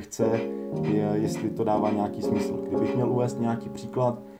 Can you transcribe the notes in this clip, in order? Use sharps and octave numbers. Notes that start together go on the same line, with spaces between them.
G#3 C#4 F4 A#4 C#5
D#3 G3 A#3
F3 A#3 C#4
G3 A#3 C#4 F4
G3 A#3 C#4 G#4
G#3 C#4 G4